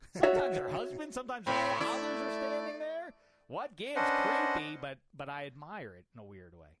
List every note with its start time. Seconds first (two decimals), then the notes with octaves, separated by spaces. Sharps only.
0.23 F#4 C#5 E5
1.47 A2 C4 B5
1.81 A3 E4 D5
3.96 C#4 D4 B4 C5 D#5 F#5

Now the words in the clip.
Sometimes their husbands, sometimes their fathers are standing there. What gives? Creepy, but but I admire it in a weird way.